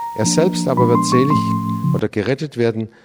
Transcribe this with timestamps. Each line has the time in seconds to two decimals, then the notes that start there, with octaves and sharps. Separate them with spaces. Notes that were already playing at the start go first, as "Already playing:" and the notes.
Already playing: A#5
0.24 F3 A#3 D4
0.77 A#2 F3 G#3 B3 D4 B5
0.95 C6
1.12 C#6
1.30 A2 F3 A3 C#4 C6
1.83 C#3 F3